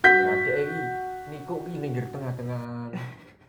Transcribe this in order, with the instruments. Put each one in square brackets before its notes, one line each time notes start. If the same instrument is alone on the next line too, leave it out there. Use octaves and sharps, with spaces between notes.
[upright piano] F#4 G6 B6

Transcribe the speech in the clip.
Iya. Nah, dek iki niku ki ninggir tengah-tengah.